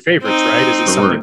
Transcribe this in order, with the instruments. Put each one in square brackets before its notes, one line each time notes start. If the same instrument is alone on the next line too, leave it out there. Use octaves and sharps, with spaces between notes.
[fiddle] C4 D#4